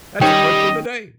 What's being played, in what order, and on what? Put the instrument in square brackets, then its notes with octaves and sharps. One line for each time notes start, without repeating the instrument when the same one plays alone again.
[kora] D#3 C#4 [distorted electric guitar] G3 [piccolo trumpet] D#5 [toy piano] G5